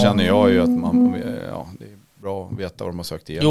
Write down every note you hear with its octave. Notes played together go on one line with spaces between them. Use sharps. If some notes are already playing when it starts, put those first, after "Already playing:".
Already playing: G#3
B3
G#3
B3